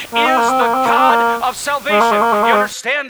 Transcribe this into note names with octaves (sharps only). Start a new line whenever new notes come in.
A#3
C4
A#3
C4
A#3
C4
A#3
C4
A#3
G#3
A#3
G#3
A#3
G#3
A#3
G#3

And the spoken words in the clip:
is the God of salvation. You understand,